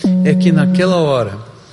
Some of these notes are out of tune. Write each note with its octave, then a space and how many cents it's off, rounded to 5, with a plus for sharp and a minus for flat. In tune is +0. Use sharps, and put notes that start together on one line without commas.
F#3 -15